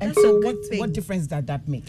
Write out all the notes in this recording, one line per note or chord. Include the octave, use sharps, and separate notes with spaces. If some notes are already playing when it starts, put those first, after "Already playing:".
G#4